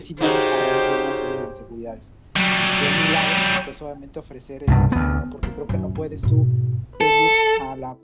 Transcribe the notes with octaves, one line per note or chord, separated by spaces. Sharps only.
C#3 D#4 F#4 G4 C5
F#3 G3
C2 G2 B2
D2 B3
A#3
F#2
F#2
G#2 B2
A4